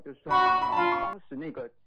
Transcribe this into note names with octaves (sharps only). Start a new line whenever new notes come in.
F#4 B5
C#6
B5
A5
F4 B5
C#6